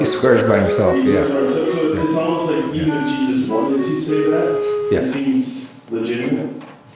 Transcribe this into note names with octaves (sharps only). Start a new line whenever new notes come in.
F#4
A4
A4
G#4
F#4
G#4
G#4
F#4
E4
E4
D4
E4
G#4
F#4
G#4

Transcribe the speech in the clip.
He swears by himself, swears yeah. by- So, so Yeah. it's almost like even if Jesus wanted to say that, Yeah. it seems legitimate.